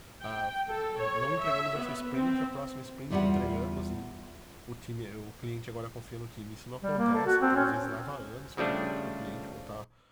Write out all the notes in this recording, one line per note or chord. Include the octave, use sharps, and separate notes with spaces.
G5
A4
C#5
E5
B3
C4
E2 G3 F4 G4 F#5
G3
A#3
A4
F#4
C4
C#4
C#3 F3 G3 A3 D4